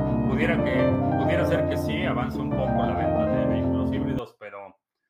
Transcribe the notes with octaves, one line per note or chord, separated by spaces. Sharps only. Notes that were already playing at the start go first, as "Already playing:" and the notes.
Already playing: C2 D3 D#5
A#2
D2
D3
F2 D5
C5
C3 D5
G2 D5
F5
D#3
G5
F2 D#5
D5
D3 C5
D5
F2 D#5
D3
D2
C3
D2
D3
C2 D5
D#5
A#2 G5
F5
F2 G5
F5
D#3
D#5
D2 D#5
C5
C3
D5
F2
C3
D2
D3